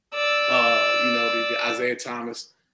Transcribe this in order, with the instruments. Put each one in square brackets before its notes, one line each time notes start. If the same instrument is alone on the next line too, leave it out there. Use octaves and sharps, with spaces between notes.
[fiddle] D5 E6